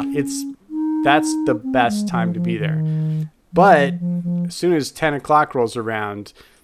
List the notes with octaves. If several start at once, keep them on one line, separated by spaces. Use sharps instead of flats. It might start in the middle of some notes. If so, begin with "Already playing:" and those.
Already playing: C#4
D#4
C4
G#3
F3
F3
D#3
F3
F#3
F3
F3
F3